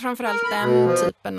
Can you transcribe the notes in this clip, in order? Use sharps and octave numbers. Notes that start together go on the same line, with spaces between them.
A#4
B5
B2
F3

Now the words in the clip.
framförallt den typen